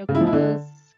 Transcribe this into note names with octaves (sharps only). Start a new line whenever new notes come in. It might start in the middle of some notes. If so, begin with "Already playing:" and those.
C#3
E4
F3
E4
D3